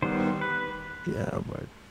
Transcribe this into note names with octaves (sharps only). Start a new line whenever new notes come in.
D#3 G3 B3 C5
B4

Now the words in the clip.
and it's not Yeah, but